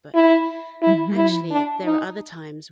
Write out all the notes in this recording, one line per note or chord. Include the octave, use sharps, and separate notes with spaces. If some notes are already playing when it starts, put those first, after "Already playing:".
E4
E4
E4
D4
D#4